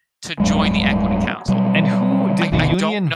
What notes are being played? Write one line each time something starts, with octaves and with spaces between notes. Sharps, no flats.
D1 G2 F#3 G#3
B2 F#3 G3
G1 D#2 B2 D#3